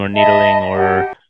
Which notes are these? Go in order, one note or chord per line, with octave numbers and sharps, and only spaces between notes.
D#5 E5 A5 B5
G4 F#5